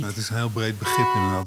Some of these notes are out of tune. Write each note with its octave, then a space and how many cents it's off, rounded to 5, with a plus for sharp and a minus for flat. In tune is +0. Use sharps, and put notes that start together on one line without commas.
F#4 +0 B5 +0